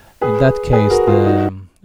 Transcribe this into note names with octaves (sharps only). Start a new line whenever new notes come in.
G#4 B4
G#4 B4
F#4 A#4
F4 G#4
D#4 F#4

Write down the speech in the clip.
in that case the um,